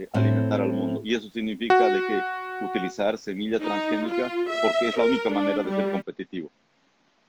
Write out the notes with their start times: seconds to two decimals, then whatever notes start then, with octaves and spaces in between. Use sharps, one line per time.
0.14 A2 C4
1.70 F#4
3.62 D#4
4.08 F4
4.51 E5
4.99 A#4
5.32 D4
5.69 G3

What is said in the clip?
alimentar al mundo. Y eso significa de que utilizar semilla transgénica porque es la única manera de ser competitivo.